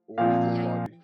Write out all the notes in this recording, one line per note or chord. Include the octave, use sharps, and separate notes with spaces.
A#2 F3 C4 F5